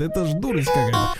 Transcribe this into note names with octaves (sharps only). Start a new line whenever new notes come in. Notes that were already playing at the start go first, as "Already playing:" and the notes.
D#5
A#4
B4 G#5
D#4 F4 F#4